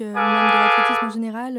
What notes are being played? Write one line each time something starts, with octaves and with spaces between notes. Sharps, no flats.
G#4 A4 B4 F5 G#5 D6